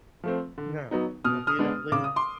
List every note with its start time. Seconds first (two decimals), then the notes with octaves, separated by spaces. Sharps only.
0.24 F3 A3 C4
0.58 D3
0.91 F#3 B3 D#4
1.24 B2 D#6 F6
1.47 D#6 F6
1.59 G#3 B3 D4
1.92 C#3 D6
2.04 D#6
2.16 C6 D6